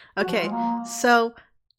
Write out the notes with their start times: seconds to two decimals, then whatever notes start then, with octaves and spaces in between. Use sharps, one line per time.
0.20 F#4
0.27 F3
0.35 F4
0.43 G#3
0.51 A#3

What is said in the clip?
okay, so